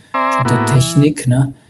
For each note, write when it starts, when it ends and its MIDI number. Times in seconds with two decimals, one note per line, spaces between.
0.14 0.42 60
0.14 0.42 72
0.14 0.42 74
0.14 0.42 76
0.14 0.42 80
0.14 0.42 82
0.45 0.75 45
0.45 0.75 58
0.45 0.75 59
0.45 0.75 64
0.45 0.75 66
0.75 1.04 52